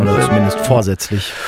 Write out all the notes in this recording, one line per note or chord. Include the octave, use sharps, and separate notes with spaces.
G#4
F#4
D4
A3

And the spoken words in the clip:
Oder äh, zumindest vorsätzlich.